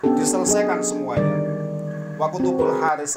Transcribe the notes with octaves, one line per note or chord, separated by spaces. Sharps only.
B3 C#4 D4 G4 A4
F#3 G#4 D#5
D3 D#3 G3 A#4 D5
C4 F#4
G#4 A#4 B4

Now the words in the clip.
diselesaikan semuanya. Wa kutubul Haris